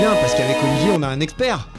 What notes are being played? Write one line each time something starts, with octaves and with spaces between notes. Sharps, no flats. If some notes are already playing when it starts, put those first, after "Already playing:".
Already playing: B3 D#4 G#4 D#5
B3 D#4 A4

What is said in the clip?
bien, parce qu'avec Olivier, on a un expert.